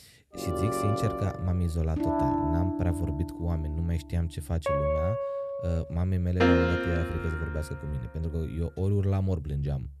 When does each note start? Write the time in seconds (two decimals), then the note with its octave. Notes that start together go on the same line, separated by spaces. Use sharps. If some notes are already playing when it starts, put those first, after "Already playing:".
0.34 F#1 F#2 F#3 F4 G4 D5
1.96 D4 E4
4.66 C#5
6.40 A#3 C4 F4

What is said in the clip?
și zic sincer că m-am izolat total. N-am prea vorbit cu oameni, nu mai știam ce face lumea. Uh, mamei mele la un moment dat era frică să vorbească cu mine, pentru că eu ori urlam, ori plângeam.